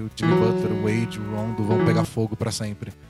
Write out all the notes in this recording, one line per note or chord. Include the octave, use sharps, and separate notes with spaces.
E3
F#3
F#3
E3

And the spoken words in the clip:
o Jimmy Butler, o Wade, o Rondo vão pegar fogo pra sempre.